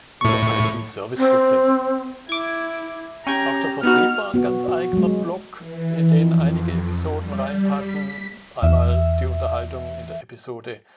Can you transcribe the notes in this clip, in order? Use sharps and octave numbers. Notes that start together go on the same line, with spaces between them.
A2 C#6
C4
E4 D6 G#6
C#4 G4 G5 A#5 G#6
B3 D#4 F#4 F6
B3 F#4
F#4
F#3 G#3
E3
F2
G3
B6
E2 E5